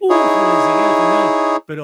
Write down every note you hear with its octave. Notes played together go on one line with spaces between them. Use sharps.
D#4 E4 G#4 C#5